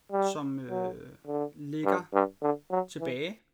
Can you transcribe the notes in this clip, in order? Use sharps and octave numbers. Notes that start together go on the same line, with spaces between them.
G3
F#3
D3
G2
G2
D3
F#3
E3